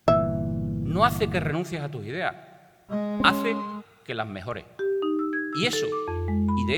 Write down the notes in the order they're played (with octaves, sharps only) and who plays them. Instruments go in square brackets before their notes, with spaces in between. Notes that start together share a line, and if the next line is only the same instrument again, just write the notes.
[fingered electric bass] G1 A#2 E3 [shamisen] E5
[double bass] G#3 [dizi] D#5
[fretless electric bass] C4 C#4 [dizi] C6
[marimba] G4
D#4
E6
G#6
E6
A4
D6
F2
G#3
B5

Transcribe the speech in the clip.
no hace que renuncies a tus ideas, hace que las mejores. Y eso, y de